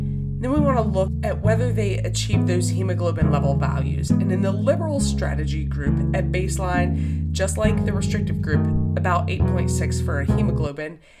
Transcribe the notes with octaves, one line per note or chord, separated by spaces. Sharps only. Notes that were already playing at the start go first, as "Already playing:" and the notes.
Already playing: F#1 C#3 G#3
D#2 C#3 E3 A3
A1 A2 E3
G#2 E3 B3
D#2 C#3 E3 G#3
G#2 E3 G#3 B3
C#2 C#3 G#3
C#2 C#3 E3 A3
E2 D#3 A3 C#4
G#1 F#2 D#3 G#3
F#2 D#3 A3
E2 B2 F#3
C#2 B2 G#3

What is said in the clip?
Then we want to look at whether they achieved those hemoglobin level values. And in the liberal strategy group at baseline, just like the restrictive group, about 8.6 for a hemoglobin,